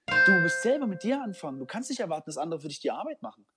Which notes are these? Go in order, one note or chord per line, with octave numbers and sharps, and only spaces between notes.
C5 F5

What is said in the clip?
Du musst selber mit dir anfangen. Du kannst nicht erwarten, dass andere für dich die Arbeit machen.